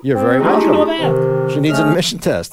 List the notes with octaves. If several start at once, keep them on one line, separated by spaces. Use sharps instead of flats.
C4
G#3 A3 D4 D#4 F4 G4
C3 D#3 E3
C#3 F3 A3 C#4 D#5 F6